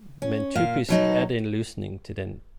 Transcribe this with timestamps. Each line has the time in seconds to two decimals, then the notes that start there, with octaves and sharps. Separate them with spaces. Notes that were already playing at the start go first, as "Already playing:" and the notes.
0.22 C#4
0.55 A#2 F5
0.89 B2 F#3 D#4